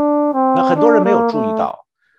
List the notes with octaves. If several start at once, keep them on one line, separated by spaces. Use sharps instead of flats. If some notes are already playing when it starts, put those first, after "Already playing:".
Already playing: D4
C4
D4
A#3
A3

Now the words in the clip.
那很多人没有注意到，